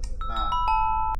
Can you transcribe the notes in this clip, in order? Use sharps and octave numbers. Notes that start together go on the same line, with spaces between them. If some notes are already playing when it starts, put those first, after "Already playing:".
E6
E6
B5
A5